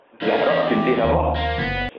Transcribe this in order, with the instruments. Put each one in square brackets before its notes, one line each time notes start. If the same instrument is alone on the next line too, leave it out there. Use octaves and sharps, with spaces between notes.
[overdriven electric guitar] F#2 A#3 [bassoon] D3
[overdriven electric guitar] E2
[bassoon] G4
[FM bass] D#2 [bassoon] F3
[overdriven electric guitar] A#3
[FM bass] F#1 [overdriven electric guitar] B3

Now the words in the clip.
Zahra binti Nabi.